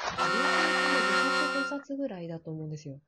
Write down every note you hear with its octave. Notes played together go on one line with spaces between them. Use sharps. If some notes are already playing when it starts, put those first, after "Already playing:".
F#3 C4 F6